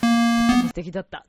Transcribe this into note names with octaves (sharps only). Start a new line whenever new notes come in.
A#3
B3